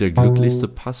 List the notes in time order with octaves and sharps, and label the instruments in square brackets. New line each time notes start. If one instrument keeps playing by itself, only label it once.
[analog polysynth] B2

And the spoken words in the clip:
der glücklichste Pass